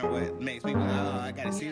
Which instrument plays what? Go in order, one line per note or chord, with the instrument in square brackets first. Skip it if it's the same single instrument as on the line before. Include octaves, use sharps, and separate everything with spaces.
[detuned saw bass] F2 [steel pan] G#4
[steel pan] G#3
[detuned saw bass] G2 [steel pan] A#3
[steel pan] G3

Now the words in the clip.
of what makes me go, oh, I got to see Yeah.